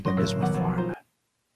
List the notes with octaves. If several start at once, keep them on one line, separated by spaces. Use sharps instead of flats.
F#3 C6 D#6 A#6
F#1 A2 A#4 E6 F#6 C7
B1 D#3 B3 D#4 F#5 D6
B1 F3
D#4 F4 C5 A#5